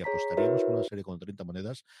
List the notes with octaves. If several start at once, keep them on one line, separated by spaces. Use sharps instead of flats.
G#4 C#5 A#5 B6
E4 F#4 A#4 B4 C#5 E5